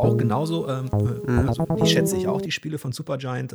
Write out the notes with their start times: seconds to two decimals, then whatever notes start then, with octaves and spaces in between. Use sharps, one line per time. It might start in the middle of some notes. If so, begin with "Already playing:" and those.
0.03 A#2 G#3
0.93 G#2
1.37 F2
1.48 A#2
1.59 E3
1.70 E3
1.74 A3
1.81 E3 G#3
1.96 G3
2.11 F#3
2.26 G3